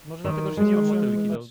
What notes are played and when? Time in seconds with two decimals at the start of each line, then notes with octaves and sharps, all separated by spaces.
0.24 D#3
0.57 G#3